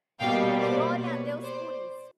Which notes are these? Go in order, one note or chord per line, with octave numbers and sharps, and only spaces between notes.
B2 G3 A#3 F5 G5
C5 D5
B4 C#5
C5 D5